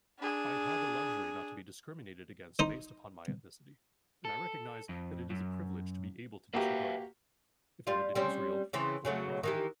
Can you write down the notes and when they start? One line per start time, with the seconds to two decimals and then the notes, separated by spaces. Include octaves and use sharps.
0.20 D4 G#4
2.59 D#4 C5
4.25 A4
4.89 F2
5.30 F#2
6.54 A#3 F#4 G4 B4 E5 F5
7.87 G3 F4
8.15 G3 C4 C#4
8.73 C#3 E3 C4
9.05 C#3 F#3 A3
9.43 D#3 E3 G4